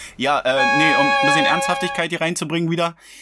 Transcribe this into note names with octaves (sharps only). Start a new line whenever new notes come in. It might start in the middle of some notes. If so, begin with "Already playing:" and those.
C#5 G#5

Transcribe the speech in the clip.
Ja, äh, nee, um ein bisschen Ernsthaftigkeit hier reinzubringen wieder.